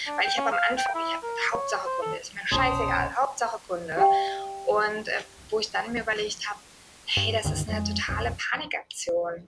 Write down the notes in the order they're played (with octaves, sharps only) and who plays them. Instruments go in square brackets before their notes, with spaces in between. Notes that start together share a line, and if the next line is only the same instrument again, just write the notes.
[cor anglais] D4
G5
C#4
F5
G5
E4
A#4
C#5
C5
A4
[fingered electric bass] F1 C2 B2 [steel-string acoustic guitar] C#4 C5 [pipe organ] A5 D#6 [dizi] C6
[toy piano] G4 D#5 F5 G5
[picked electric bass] G2
C#2 G2 D3 D#3
F2 G#3
B1 F2